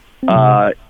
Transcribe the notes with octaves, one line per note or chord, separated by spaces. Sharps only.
C4
F#3
C3